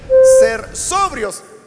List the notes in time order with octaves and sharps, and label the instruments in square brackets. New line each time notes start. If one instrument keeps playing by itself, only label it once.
[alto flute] C5